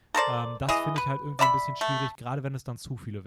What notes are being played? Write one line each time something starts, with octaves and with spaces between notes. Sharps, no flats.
A4 A#4 C5 D5
E3 G#4 D#5
B4
D5 E5 A#5 B5
A3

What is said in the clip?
Ähm, das finde ich halt irgendwie ein bisschen schwierig, gerade wenn es dann zu viele